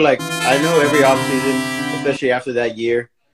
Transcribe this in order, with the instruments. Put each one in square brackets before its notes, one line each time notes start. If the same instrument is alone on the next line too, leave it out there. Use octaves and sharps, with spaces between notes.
[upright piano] E3 [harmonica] F4
[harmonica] F4
F4 A4
E4 G4
F4
E4
[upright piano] C3 [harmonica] F4
[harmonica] C5 E5
[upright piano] D3 [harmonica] G4 A#4
[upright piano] C3 [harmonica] E4 G4
[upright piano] D3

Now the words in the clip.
Like I know every off season, especially after that year,